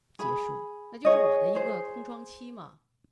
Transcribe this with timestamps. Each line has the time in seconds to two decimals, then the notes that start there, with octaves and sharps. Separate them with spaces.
0.19 G#4 B5
1.05 G#4 C#5 D#5
1.55 G#4 C5